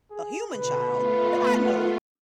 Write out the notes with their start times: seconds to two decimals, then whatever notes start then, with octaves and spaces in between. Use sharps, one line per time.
0.11 G#4
0.52 B2 D3 B4
0.84 A3 B3 F4
1.66 F#5